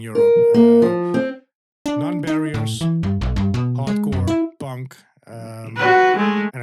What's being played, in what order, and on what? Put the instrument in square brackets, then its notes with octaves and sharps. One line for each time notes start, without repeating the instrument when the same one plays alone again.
[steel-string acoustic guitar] A#4
A#3
F3
C4
[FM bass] D4
D#4
A2
E3
G2
B1
G2
B2
G#3
F#2
E4
[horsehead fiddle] F#4 B4
G#3 A3